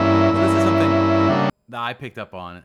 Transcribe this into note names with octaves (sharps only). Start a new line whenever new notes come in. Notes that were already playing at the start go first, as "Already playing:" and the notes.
Already playing: G2 E3 A#3 C#4 E4 E5
G2 E3 A#3 C#4 E4
C#3 G3 A#3 D4 F#5